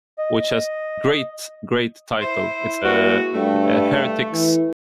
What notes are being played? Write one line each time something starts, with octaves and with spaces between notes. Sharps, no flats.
D#5
E4 C5
G#3 A#3 E4 F#4
G2 A3
E3